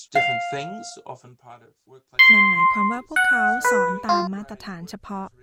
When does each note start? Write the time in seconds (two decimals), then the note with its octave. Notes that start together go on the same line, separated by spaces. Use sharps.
0.15 F5
2.19 C6
3.16 F#5
3.65 B4
4.09 F4